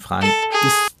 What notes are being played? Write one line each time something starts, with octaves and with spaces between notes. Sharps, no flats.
A4
G#4